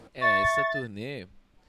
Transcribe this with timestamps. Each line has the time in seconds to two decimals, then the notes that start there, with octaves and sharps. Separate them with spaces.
0.21 E5 C#6 A6